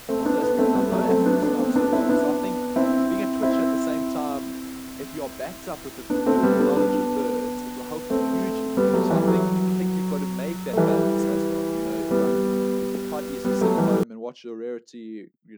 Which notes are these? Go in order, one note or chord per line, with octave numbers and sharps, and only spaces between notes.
A3 C4
B3 D4
B3 D4
A3 C4
G3 B3
F#3 A3
A3 C4
B3 D4
B3 D4
A3 C4
B3 D4
C4 E4
B3 D4
C4 E4
C4 E4
B3 D4
A3 C4
G3 B3
B3 D4
B3 D4
A3 C4
G3 B3
F#3 A3
E3 G3
F#3
A3
E3 G3
G3 B3
G3 B3
F#3 A3
E3 G3